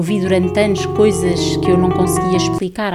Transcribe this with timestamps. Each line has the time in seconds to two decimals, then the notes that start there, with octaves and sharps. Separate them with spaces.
0.08 C#3 F4
0.25 F#2 F#4
0.43 G#1 G#4
0.61 E3 G4
0.77 C#3 F#4
0.95 F#2 G4
1.13 G#1 A4
1.25 E3 E4
1.38 D#4
1.48 C#3
1.65 F#2 F#4
1.82 G#1
1.91 G4
1.99 E3
2.05 F4
2.17 F#3 F#4
2.34 A#2 E4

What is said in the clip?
vi durante anos coisas que eu não conseguia explicar